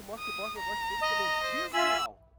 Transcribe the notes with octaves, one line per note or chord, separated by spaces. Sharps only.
D#6
A#5
D#5
C5
F4 E5 G#5 E6 F#7